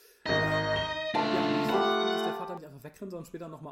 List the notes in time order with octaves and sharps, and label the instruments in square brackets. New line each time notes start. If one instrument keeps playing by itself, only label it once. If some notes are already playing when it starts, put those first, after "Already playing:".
[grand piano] G#1 A#6 [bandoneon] D#4 [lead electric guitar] D#5
[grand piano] A#6 G7
[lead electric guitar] C#2 D4 [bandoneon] A3 F4 [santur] A5
[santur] G4 B5 [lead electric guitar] F#5